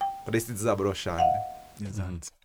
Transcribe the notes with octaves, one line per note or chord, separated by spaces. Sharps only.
G5
D#5 F5 F#5